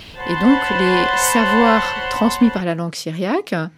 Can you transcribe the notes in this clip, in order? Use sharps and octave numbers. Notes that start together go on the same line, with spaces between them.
C5 C#5 F#5 A5 B5 C6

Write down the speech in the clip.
Et donc les savoirs transmis par la langue syriaque